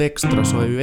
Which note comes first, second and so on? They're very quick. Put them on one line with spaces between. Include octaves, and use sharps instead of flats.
D#3 C3 C4 G2